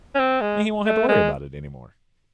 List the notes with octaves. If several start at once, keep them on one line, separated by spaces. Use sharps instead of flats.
C#4
C4
G#3
A3
G#3